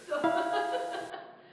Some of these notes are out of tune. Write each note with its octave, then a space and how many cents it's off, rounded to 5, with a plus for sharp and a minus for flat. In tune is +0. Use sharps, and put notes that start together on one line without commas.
E4 +0 F5 +0 B5 -30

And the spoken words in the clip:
So.